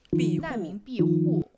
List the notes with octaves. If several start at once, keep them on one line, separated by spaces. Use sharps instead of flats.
D#3 F3
D#3 F3